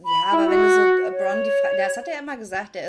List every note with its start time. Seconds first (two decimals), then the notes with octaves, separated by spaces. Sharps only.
0.06 B5
0.32 E4
0.46 F#4
1.11 C#5